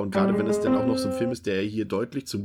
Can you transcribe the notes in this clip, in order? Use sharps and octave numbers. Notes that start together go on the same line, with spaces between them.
G3
G#3
G#3
C4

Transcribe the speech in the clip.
Und gerade wenn es dann auch noch so ein Film ist, der hier deutlich, zum